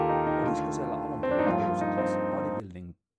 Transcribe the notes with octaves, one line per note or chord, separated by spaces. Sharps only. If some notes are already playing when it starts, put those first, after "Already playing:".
Already playing: D#2 D#3 A#3 F4 G4 A4 A#4
D#4
D#4
D#2 D3 A3 F4
C4
D4
D#4
G2 F3 A#3 F4
F4
D#4
C4